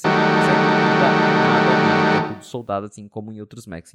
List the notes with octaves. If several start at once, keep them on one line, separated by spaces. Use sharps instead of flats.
D#3 F#3 G3 A3